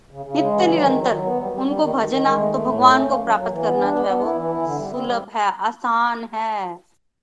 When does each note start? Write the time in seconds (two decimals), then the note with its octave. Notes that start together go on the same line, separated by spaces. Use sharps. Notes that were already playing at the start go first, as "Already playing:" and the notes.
0.11 C#3
0.26 C#3
0.40 G#3
0.53 E3
0.68 F#3
0.81 D#3
0.96 F#3
1.10 F#3
1.24 B3
1.39 G3
1.52 G3
1.66 G3
1.81 D#3
1.95 D#3
2.09 D#3
2.23 G#3
2.37 A3
2.52 A3
2.65 A2
2.79 A3
2.93 C#4
3.07 A#3
3.21 F#3
3.36 F#3
3.50 E3
3.63 B3
3.77 D4
3.92 B3
4.05 B3
4.20 E4
4.34 E3
4.48 E4
4.63 D3
4.77 G3
4.91 C4
5.05 G3